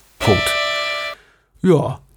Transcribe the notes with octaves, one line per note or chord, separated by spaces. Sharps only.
D5 E5